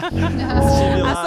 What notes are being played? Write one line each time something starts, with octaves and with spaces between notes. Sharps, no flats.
F#1
A1 D#2 C#3